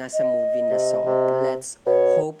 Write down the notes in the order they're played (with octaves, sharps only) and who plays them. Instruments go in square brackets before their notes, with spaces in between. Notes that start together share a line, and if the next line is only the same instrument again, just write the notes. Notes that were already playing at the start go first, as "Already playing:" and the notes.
[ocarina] D#5
[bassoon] C3
C3
[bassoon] B2 [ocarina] C#5